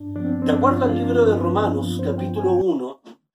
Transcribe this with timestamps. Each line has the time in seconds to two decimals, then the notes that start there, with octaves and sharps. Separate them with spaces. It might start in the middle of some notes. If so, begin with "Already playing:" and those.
Already playing: G2 D4
0.16 F3 B3 D4
0.25 C4
0.42 C4
0.52 G2 D4
0.71 F4
0.89 F3 B3 F4
1.26 G2 B4
1.62 F3 B3
1.99 G2 C5
2.18 G5
2.36 F3 B3 G#5
2.46 G5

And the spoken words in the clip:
De acuerdo al libro de Romanos, capítulo 1,